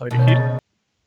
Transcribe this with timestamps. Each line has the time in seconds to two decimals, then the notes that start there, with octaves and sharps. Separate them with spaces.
0.11 B2 D#3
0.19 C#5
0.27 C#3 D#5